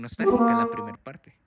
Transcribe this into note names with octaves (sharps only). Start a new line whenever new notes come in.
A3
G4
B3
A#3